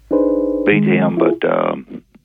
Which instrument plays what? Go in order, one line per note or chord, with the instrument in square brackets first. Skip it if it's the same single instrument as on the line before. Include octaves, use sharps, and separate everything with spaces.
[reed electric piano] D4 D#4 G#4 B4 C5
D#3 G#3
E4 F4 G#4